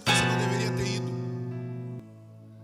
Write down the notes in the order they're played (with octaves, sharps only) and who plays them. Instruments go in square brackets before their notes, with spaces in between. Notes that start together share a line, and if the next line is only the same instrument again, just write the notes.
[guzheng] B2 F3 F#5 G#5 A5